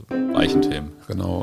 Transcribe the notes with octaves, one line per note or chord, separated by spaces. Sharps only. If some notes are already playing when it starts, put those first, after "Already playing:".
C4
E4
D3
C3
D3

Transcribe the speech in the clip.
weichen Themen. Genau.